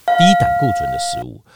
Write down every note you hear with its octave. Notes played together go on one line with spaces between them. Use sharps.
F5